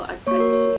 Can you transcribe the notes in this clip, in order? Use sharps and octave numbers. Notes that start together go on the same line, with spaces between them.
A#3 F#4 C#5 C#6
A#4
C#5